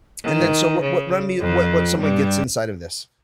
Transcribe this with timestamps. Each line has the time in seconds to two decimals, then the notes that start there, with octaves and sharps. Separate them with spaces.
0.23 D#3
0.81 C#3
1.40 F2 F3
1.99 G2 G3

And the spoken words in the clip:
And then, Yeah. so what, what run me, what, what someone gets inside of this?